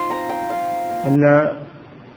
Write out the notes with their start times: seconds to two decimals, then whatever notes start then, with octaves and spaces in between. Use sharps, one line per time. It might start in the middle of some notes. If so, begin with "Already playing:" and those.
Already playing: F3 D#4 C5 C6
0.10 C4 A#5
0.29 G5
0.49 F4 F5
0.89 A#3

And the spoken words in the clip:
أن